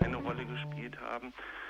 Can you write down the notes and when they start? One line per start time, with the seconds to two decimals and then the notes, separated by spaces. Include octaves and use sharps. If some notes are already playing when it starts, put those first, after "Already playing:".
0.01 E3
0.10 C4
0.19 C#4
0.28 D#3
0.38 D3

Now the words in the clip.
eine Rolle gespielt haben.